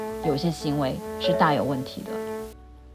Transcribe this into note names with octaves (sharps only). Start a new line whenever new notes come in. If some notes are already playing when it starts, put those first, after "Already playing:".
Already playing: A3
F#5
A3
A3
C#5
E5
A3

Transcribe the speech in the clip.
有些行为是大有问题的。